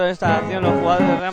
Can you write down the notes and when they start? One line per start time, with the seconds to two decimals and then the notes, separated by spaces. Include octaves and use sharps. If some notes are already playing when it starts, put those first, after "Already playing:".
0.25 G#2 E3 G#3 B3
0.62 G#2 D#3 G3 C#4
1.00 D#3 G3 C#4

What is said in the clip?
de esta acción los jugadores de Real